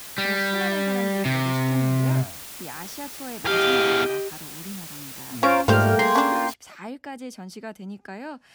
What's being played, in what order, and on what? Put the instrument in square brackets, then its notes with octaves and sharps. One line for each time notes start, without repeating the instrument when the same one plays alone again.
[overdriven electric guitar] G3
C3
[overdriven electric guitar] E2 F5 [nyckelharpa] G4 D#5
[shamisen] C#4 [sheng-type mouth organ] F4 C5 F5 [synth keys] C#5 A#5 D7
[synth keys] G#2 G3 F6 [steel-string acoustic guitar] A3 [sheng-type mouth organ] A#3 G5 [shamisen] F4 C5
[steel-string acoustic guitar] G#4 [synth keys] A#5 C6 C7
[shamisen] C#4 D4